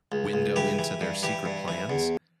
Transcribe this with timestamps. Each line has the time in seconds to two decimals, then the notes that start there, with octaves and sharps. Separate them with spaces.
0.12 C#2
0.33 C#2
0.56 E3 G4
0.79 E3
1.01 G2
1.23 E3 G4
1.45 G2
1.68 E3
1.90 E2